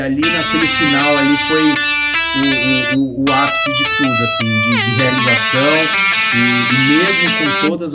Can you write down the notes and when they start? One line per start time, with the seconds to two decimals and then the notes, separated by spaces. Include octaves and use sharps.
0.24 A3
0.61 C4
0.99 D4
1.76 D4
2.14 E4
2.43 E4
2.52 D4
3.27 D4
3.47 E5
3.66 D5
3.85 A4
4.03 E5
4.41 D5
4.80 G4
4.99 D4
5.18 A3
5.27 C4
5.37 A3
5.56 G3
5.75 A3
5.94 G3
6.12 A3
6.32 G3
6.70 A3
7.07 C4
7.27 A3
7.46 G3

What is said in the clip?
ali naquele final ali foi o, o, o ápice de tudo, assim, de, de realização e, e, mesmo com todas